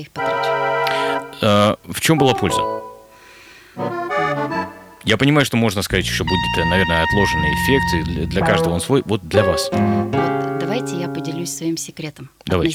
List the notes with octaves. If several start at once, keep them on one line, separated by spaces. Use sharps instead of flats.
C#3 A#4 E5 G5 B5
G4
F#4
A2 B4
A#2 D3 F#3 B3
F4
G#4 D5 F#5
A3 D4
F#2 E4 A5
A#1
A#5
B1 B2
C2 F2 F3
E3
G4 C#5
F2 G#2 G3
C#3 G4